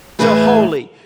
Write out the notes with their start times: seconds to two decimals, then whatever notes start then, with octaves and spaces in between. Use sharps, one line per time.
0.19 A2 E3 A3 G#4 B4